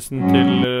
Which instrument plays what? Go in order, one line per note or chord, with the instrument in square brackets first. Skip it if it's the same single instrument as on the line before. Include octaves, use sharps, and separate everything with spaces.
[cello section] G#2 F#3 C#4